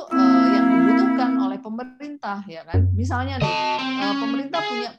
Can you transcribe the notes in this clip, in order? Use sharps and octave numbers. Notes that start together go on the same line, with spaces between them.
A#3 C4 E4 E6
F#2
D3 D#5 A5
C4
C#4
G#4